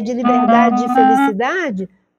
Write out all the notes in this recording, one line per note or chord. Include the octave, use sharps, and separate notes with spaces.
B3
A#3
B3
B3
C4
C#4